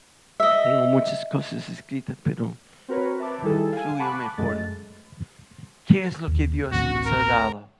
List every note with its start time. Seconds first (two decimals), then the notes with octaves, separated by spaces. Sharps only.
0.40 D#5 E5
2.88 C4 F#4 A#4 B4 C#5
3.18 B4 E5 A5 D6
3.42 D#3 G3 E4 G#4 A4
3.72 F5 G#5
3.99 F#5 A5 B5 C#6 D6 F#6
4.38 F#2 G#3 A3 A6
6.28 D#2
6.72 A1 D2 C4 F#4
7.06 A#4